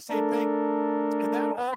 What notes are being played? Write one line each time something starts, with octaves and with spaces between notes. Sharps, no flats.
A3 D4 A4 A#4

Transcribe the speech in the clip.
same thing. And that all